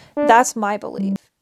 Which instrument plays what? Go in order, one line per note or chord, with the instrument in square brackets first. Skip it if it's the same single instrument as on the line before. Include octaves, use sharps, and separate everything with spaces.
[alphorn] D4
[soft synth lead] G3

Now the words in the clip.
That's my belief.